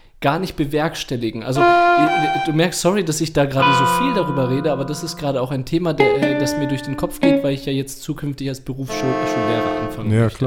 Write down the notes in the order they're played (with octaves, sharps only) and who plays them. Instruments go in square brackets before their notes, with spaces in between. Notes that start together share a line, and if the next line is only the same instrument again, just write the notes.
[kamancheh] F4
G5
[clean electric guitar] F3 B4
[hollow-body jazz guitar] G#4
D4
C#4
[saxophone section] D#3 F3 A3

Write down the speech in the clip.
gar nicht bewerkstelligen. Also du merkst, sorry, dass ich da gerade so viel darüber rede, aber das ist gerade auch ein Thema, der, äh, das mir durch den Kopf geht, weil ich ja jetzt zukünftig als Berufsschullehrer anfangen ja, möchte.